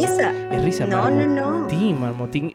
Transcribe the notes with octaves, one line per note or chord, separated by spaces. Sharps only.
A2 F#4
G#3 C#4 F#4
A2 F#4
G#3 C#4
B2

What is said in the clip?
risa. Es risa, No, no, no. Marmotín, Marmotín.